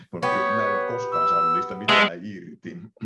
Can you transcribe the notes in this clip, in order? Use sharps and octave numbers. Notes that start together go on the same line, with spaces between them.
B3 G4 C#5
E6
G#3 B3 G4 A4 E5